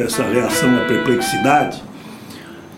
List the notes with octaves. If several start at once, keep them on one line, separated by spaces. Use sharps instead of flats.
A3
E4 B4
G5